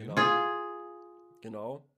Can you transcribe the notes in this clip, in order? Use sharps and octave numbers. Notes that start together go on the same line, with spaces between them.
F4 G#4